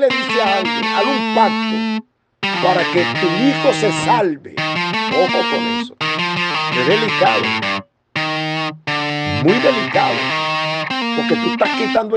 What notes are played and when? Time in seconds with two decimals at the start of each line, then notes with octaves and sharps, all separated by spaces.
0.11 C4
0.30 A3
0.46 A3
0.65 A#3
0.83 A3
2.43 G3
2.53 F3
2.62 D#3
2.79 D3
2.98 A#2
3.15 D#3
4.58 D#3
4.76 F3
4.94 A3
5.12 C4
5.29 A#3
6.01 D#3
6.19 F3
6.37 F3
6.50 D3
6.54 D#3
6.73 F3
6.90 D#3
7.09 D3
7.26 A#2
7.43 A2
7.63 G2
8.16 D#3
8.88 D3
9.49 D3
9.59 C3
9.94 D3
10.02 C3
10.10 A#2
10.18 C3
10.30 D#3
10.91 C4
11.02 A#3
11.65 D4
11.74 C4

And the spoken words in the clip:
le dice a alguien, haz un pacto para que tu hijo se salve, ojo con eso. Es delicado, muy delicado, porque tú estás quitando